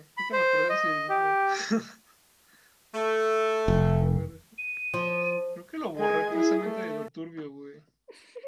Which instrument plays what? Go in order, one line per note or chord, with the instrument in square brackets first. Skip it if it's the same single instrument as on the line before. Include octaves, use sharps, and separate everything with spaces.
[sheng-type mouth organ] B5
C5
D#5
G4
[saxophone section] A3
[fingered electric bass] F1
[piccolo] D#7
[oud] F3
[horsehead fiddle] G#3 G#5
E4 G#4
A3